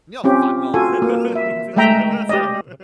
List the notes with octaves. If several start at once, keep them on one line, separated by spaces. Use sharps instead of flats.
C4 C#4 F4 G4
F4 F#4 A4 G#5
A#3
E5
G#3 A3 E5 G5 A#5
G4 D5 D#5